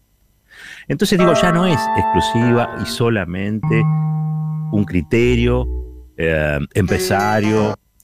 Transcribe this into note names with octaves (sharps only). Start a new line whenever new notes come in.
A3 G4 D#5 E5
A5
A#2
D#3
B1
F#3
E5
F3
C#2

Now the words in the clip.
Entonces digo, ya no es exclusiva y solamente un criterio eh, empresario,